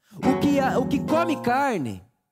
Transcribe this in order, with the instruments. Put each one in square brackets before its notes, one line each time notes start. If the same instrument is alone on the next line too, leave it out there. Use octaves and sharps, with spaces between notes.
[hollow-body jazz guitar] E2 G2 D3 F#3 C#4 F#4
A#2 C5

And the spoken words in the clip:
o que, o que come carne